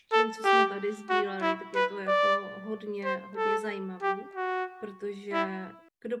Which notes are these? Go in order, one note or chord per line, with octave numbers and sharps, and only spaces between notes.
A4
G4
F#4
E4
B4
D5
C5
A4
G4
F#4
E4